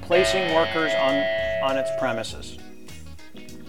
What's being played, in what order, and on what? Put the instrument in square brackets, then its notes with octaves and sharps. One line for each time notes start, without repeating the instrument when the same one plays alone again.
[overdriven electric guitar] C#5 E5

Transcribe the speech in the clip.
placing workers on, on its premises.